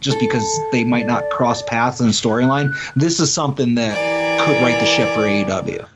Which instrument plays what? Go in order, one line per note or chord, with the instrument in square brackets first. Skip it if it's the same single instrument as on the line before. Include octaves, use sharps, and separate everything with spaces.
[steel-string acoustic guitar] A4
[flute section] D5
F#6
[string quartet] E3 G4 A#4 [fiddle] D5 G#5